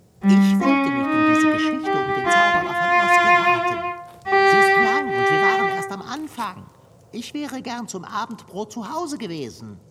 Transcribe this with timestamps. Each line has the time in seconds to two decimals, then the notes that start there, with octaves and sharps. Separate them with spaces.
0.23 G3
0.63 C#4
1.05 D#4
1.85 G4
2.26 F4
2.67 F4
4.30 G4
5.10 G4